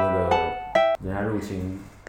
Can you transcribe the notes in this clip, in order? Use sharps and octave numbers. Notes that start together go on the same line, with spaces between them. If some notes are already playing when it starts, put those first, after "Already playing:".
Already playing: G4 B4 E5 G5
F#5 A5
E5 G5